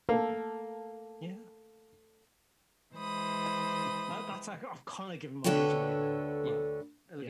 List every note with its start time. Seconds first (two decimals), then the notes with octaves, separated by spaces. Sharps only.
0.09 A#3 A4
2.95 E3 G#3 C5 B5 D#6
5.44 D2 D3 A4 B4 C#5 G5